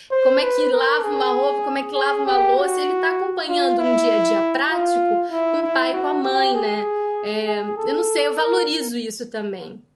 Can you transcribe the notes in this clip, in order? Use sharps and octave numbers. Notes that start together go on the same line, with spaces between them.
C5
B4
A#4
G#4
G#4
G4
F#4
F4
E4
F4
E4
E4
F#4
G4
G#4
G#4
A4
A#4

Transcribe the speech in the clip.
como é que lava uma roupa, como é que lava uma louça, ele está acompanhando um dia a dia prático com o pai e com a mãe, né, é, eu não sei, eu valorizo isso também.